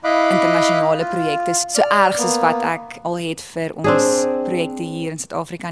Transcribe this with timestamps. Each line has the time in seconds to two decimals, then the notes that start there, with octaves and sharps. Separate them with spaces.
0.04 E4 D#5 F5 B5 D6 F#6
1.00 F4
1.76 D5 F6
2.18 A#3 B3
3.84 C4 D4 G#4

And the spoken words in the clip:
internasionale projekte so erg soos wat ek al het vir ons projekte hier in Suid-Afrika